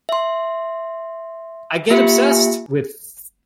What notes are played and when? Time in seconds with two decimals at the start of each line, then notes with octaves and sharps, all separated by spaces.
0.09 E5 C6
1.90 A#3 F4 G4 E5 C#7